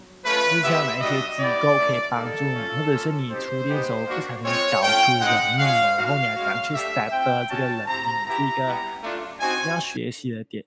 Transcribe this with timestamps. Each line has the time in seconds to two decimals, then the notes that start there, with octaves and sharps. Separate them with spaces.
0.24 A3 C#4 F4 B4
0.62 G#3 B3 E4 G4 E5
1.01 G3 B3 D4 F#4 D#5
1.39 B3 E4 G4 D5
1.78 A3 C#4 E4
2.16 G3 A#3 D#4 A4
2.53 A3 C#4 F4
2.92 A#3 C#4 F4
3.30 C4 D#4 G4 C5
3.68 G#3 B3 D#4 G4
4.06 A#3 D4 F#4
4.45 G#3 C4 F4 C#5
4.83 A3 C#4 F4 G5
5.20 G#3 C4 D#4 F#5
5.59 G#3 C#4 F4 F5
5.97 A#3 D#4 F#4 F5
6.35 G#3 C#4 F#4
6.73 A3 D4 G4 E5
7.11 C4 F4 G5
7.49 G#3 C#4 F#4 A5
7.88 C4 E4 G4 A#5
8.25 B3 E4 G4 A#5
8.64 G3 B3 E4 G4
9.02 A3 D4 F4
9.40 C4 D#4 F#4 G#5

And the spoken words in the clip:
就是像哪一些机构可以帮助你，或者是你初恋时候不小心搞出人命了，然后你要怎样去 set 这个人命，也是一个要学习的点。